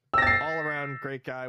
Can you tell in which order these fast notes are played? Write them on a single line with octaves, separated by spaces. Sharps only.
E6 A#6 A6 C7